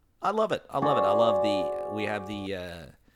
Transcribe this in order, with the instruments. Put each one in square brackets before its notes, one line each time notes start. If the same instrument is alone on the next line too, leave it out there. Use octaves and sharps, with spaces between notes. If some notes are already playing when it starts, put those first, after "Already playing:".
[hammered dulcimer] F#4 G#4 C5 D5